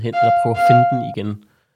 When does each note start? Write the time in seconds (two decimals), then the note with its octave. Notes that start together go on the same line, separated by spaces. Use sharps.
0.13 F5
0.55 F5